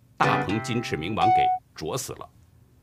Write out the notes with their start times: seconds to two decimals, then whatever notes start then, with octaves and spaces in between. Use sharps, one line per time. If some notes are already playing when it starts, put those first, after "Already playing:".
0.22 F#2 C#3 G3 B3 D4
0.49 C3
1.21 F#5